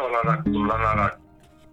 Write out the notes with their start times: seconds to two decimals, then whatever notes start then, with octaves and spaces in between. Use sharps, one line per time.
0.24 D#3 E3
0.45 E1 G#3 D4
0.73 G1
0.91 D1 G#2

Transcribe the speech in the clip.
olarak kullanarak